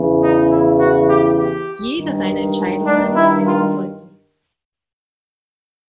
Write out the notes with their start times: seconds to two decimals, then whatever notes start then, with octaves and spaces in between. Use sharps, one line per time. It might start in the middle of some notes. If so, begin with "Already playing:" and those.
Already playing: E2 C#3 E3
0.21 D#4
0.50 E4
0.78 F#4
1.08 G4
1.38 G4
1.97 G2 D#3
2.85 D4
3.14 E4
3.44 F4